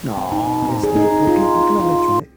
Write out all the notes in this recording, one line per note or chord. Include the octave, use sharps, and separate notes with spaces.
C4
D#4
C4
G#4
D#4
F4
F4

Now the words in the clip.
No. Este, ¿por qué? ¿Por qué lo habrá hecho, eh?